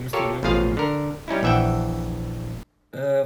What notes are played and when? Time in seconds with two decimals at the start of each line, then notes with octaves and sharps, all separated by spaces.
0.13 F4 G4 A4 A#4 C#5
0.43 A1 B2 F3 F4 G#4 F5
0.77 D3 A#4
1.28 G3 C#4 D#4 E4
1.43 A#1 E3 E5 F#5 G5